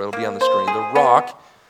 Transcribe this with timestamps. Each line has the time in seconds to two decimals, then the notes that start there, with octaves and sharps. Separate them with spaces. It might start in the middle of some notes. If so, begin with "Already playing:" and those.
0.13 A#3
0.41 C5
0.68 G#4
0.95 B3